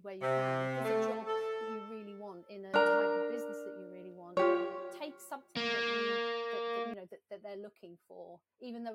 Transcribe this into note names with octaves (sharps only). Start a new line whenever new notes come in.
C3
A3
A4
D4 A#4 A#5
F4 G4 C#5
A#3